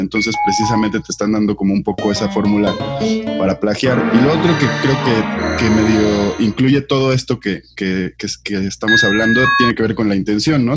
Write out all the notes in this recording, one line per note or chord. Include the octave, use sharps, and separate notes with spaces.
C#7
G#5
B5
D#5
G3
D#4
C5
C#3
A3
D4
A2 F3 A3 A#3 D#4 G4
D3 D5 A5 A#5 G6 B6
G#3 A#3 C#4
E2 F#3 D#4 F4 B6 C7
G#6
C#6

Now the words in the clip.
Entonces, precisamente te están dando como un poco esa fórmula para plagiar. Y lo otro que creo que, que medio incluye todo esto que, que, estamos hablando tiene que ver con la intención, ¿no?